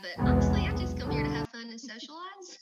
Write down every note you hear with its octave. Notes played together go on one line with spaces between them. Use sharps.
B1 E2 C3 G#3 B3
C2 B2 D3